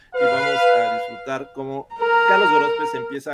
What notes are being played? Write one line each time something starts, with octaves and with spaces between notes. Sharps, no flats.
B4 F5
A#4 A#5